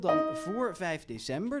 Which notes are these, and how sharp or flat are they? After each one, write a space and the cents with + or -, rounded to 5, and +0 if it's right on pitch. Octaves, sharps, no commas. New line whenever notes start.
D#4 +35 D#5 +0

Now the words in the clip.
dan voor 5 december,